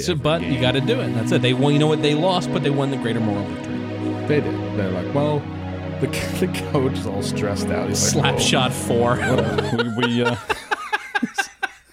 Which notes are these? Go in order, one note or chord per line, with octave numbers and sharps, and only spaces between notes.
B2 B3 D#4
C#3 B3 D#4
G#2 F#3 B3 D#4
F#2 D#3 F#3 C#4
F#2 C#3 G#3 B3
F#2 C#3 G#3 D#4